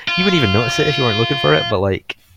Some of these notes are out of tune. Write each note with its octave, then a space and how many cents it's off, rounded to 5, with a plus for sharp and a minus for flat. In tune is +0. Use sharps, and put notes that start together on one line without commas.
F4 -15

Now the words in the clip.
you wouldn't even notice it if you weren't looking for it, but like